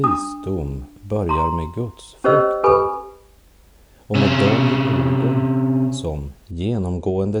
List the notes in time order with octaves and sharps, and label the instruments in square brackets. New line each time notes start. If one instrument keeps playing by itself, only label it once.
[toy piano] D4 D#6
A#5 C6
C#4 G4 C5 C#5 D#5 E6
G4 A4 B4 G#5 B5
[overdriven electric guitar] C3 C#4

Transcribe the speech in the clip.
visdom börjar med Guds fruktan. Och med de orden som genomgående